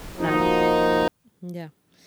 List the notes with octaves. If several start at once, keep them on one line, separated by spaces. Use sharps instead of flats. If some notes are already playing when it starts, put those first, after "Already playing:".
F3 A#3 D#4 F#4